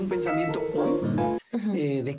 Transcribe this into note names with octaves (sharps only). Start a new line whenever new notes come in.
A#4
D#5 F5 E6 B6 C#7
A4 A#4
D4 F4 A#4 C5 C#5
G2 A#2 D3 D#4
A3 F4 B4 G#5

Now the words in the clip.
un pensamiento hoy de